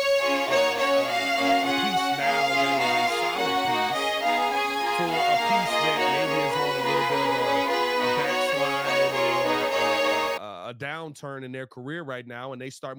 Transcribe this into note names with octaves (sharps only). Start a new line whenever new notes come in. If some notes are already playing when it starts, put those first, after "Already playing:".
Already playing: C#5
C#4 F4 G#4
A#3 D#4 F#4 C#5
C#4 F#4 C#5
C#4 F#4 F5
A#3 C#4 F#4
C#4 F4 G#4 F#5
C#4 F#4
A#3 C#4 G#4 F5
C#4 F4 G#4
B3 D#4 F#4 F5
A#3 F4 G#4
A#3 C#4 F#4 F#5
A#3 D#4 F#4
C#4 G#4 D#5
B3 D#4 G#4 F5
C#4 G#4 G#5
A#3 F4 G#4
B3 F#4 F5
A#3 D#4 G#4
A#3 F4 G#4 D#5
A#3 D#4 F#4 C#5
A#3 C#4 G#4
C#4 F#4 B4
A#3 F4 G#4
A#3 C#4 G#4
C#4 G#4
B3 F4 G#4 B4
B3 D#4 F#4
B3 F#4 C#5
C#4 G#4
B3 D#4 F#4 C#5
A#3 F4 G#4 C#5
B3 D#4 G#4
A#3 D#4 G#4 C#5
A#3 D#4 G#4